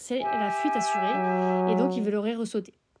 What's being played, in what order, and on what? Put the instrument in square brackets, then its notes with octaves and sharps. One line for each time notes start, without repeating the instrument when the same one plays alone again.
[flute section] G4 E5 G#5
[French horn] F#3